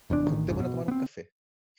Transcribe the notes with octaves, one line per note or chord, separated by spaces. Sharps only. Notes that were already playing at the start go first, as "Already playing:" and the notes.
F1 E2 G2 D4
A1 D#3
F#1 C#2 G#2
B2
B3 C4